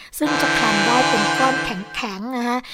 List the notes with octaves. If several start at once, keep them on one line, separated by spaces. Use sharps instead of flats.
D3 E3 C5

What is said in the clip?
ซึ่งจะคลำได้เป็นก้อนแข็งๆนะคะ